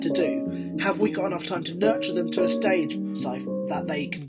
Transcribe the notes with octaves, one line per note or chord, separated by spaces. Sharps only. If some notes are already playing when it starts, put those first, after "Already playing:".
Already playing: D#3 G#3 C#4
C#5
C#4 D#5
F2
D#3
D#3
D#3
C3
D#3 C#5
A#3
A#3 C#5
D#3
G3
C3
G3 C5
F2